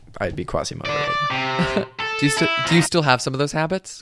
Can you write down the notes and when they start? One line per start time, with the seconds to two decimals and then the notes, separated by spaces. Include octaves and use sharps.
0.86 A4 D5
1.04 D5
1.31 C3
1.99 A4
2.37 E4
2.65 F3 D#4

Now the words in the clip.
I'd be Quasimodo right now. Do you still do you still have some of those habits?